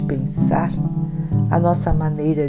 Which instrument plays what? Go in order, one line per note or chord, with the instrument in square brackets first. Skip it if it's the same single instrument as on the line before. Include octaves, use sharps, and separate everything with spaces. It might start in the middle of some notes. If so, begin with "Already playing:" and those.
Already playing: [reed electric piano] D3 E3 G3
[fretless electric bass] C3 G3 C4 [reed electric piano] E3
[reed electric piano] D3
E3
[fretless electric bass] A2 [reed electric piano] D3 G3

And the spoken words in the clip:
pensar a nossa maneira